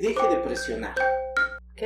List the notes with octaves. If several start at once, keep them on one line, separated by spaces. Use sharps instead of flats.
C5 G5 D6
G6
C5 G5 G6
F6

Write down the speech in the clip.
deje de presionar. Que